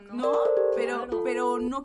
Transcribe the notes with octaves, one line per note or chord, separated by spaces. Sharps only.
A#4 D5
A#4 D5
A4 C5
G4
F4 A4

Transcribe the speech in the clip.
¿no? No, pero, pero no